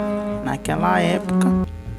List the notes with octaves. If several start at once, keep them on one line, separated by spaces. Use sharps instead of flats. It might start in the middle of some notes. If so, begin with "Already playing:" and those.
Already playing: G#3
G#3
F#3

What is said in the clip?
Naquela época,